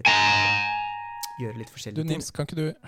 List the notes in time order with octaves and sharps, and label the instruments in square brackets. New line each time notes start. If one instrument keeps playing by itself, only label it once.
[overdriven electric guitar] G#5 A#5